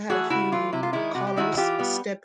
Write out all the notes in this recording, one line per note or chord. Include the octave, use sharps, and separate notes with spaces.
E3 A3 F#4 G#4
C#3 E4 F#4
E3 A3 F4
C3 E4
F4
D#3 G#3 E4
C3 F#4
G4
D#3 G#3 E4 F#4
E3 F4 G4
G3 B3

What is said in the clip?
had a few callers step